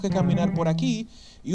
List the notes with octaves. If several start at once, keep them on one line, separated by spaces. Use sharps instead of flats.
F3
C#3
G3
G3
E3